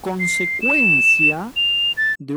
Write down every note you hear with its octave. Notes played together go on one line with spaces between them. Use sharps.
C7
E7
F7
A6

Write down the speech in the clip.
consecuencia de